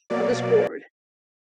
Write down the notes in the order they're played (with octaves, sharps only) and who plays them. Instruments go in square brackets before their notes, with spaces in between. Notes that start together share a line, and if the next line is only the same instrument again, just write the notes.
[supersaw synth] B2 F#3 A#3 D5